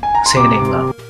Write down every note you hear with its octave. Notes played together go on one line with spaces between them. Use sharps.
G#5
A#5
C6
C3 D6
C3